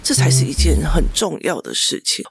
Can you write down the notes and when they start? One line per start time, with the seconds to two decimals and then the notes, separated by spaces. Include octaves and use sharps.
0.17 C3
0.58 C#2
0.87 D1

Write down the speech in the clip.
这才是一件很重要的事情。